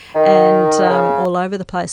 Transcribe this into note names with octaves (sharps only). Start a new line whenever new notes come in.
D#3
C#3